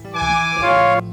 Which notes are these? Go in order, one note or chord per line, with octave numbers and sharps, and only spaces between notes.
E3 G#5 D6
F4 C#5 F5